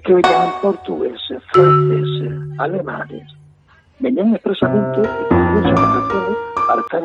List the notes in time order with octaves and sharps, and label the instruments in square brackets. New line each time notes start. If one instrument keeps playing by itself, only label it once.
[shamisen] F#4
[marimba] D3 F#4 E6
[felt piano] C3
A#4
F2
A1
D6
A#4
D6